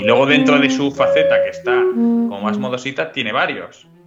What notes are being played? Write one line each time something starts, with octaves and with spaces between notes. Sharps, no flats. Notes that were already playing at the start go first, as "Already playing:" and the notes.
C5
C4
C#5
F#4
A#3
G#3